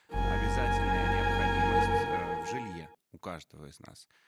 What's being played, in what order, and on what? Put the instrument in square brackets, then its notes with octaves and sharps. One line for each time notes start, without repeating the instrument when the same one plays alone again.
[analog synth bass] F#1 [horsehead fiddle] A#4 G#5